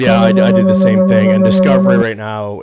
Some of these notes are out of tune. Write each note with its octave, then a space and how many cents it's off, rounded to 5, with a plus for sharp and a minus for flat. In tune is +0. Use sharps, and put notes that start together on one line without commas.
G3 -45 C#5 +0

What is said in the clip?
Yeah, I, I did the same thing. And Discovery right now